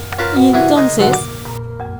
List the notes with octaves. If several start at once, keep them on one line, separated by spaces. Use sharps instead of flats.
C#4 F4 A#4 B4 A5 C6
B2
C2 E3 E4 F#4 G#4 G#5
G#3 D#4 G#4 D#5
B1 G2 D3 F#4
D6